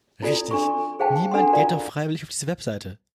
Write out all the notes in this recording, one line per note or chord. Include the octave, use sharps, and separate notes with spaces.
E4 F4 A4 D5
D4 A4 C6 C#6
G#4 C5 F5 G5 A5
D4 A4 F#5 C6
E4 F4 A#4 D5 F5